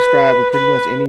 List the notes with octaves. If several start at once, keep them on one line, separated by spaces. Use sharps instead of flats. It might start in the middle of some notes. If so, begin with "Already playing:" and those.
Already playing: B4
B4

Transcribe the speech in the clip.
stride with pretty much any